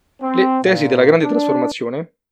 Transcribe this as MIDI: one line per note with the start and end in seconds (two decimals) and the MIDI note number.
0.21 0.58 60
0.63 1.13 46
1.22 1.70 62